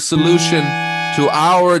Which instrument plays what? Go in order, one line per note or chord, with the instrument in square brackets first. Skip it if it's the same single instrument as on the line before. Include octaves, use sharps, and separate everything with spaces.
[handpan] E3 [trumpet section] D4 F#5 G#5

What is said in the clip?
solution to our